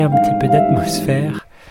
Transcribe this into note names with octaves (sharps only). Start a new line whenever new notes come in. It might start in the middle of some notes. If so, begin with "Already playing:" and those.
Already playing: G#2 E3 G3 G5 A#5
G#2 F5
G3
F5
E5
E3
G#2